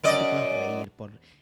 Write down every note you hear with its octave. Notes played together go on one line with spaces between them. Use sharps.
F#2 D5 D#5